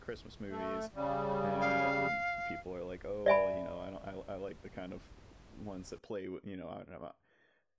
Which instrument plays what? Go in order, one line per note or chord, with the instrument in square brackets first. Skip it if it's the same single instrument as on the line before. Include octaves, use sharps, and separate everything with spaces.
[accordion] A3
C#3 G3
[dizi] F5
[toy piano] D5 E5 G#5 B5